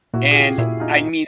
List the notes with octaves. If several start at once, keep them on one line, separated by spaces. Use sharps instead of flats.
A#2 E4 F#4
G#4
F4 G4
A#2 E4 F#4
D#4 F4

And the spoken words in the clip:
and I mean,